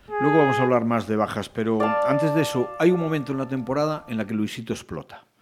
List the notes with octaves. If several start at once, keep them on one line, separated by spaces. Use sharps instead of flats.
G#4
D5 F5 A5